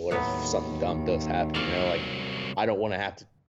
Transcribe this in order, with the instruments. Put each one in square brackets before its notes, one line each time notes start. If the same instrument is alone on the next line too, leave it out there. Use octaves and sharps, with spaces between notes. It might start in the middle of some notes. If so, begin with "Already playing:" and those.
[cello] D#2 [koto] A2 F#3 B3
[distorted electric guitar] C2 F#3 [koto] D5 F5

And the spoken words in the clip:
What if something dumb does happen? You know, like I don't want to have to